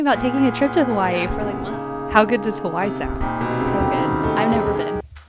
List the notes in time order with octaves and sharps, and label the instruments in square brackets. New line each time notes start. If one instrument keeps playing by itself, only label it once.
[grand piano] A#2 [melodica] B3 E4 G#4 B4
[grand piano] A#2
A#2
A2
A#2
C#3
C3
[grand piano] C#3 [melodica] A#3 D#4 G#4
[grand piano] D3
C3
[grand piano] A#2 [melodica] G3 C4 D#4 G4
[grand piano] B2
C3
C#3
D3
D#3
A3
G#3
[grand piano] G#3 [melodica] D#4 G4 A#4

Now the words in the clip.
about taking a trip to Hawaii Yeah. for like months. How good does Hawaii sound? So good. I've never been.